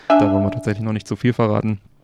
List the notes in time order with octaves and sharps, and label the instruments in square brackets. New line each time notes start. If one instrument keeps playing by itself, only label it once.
[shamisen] D4 E5 G#5